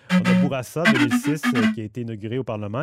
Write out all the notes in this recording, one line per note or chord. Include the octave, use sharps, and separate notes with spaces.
F#3
F#3
A3
E4
D4
B3
D4
B3
B3
A3